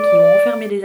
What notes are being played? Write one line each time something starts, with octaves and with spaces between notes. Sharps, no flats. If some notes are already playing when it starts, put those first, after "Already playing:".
Already playing: D5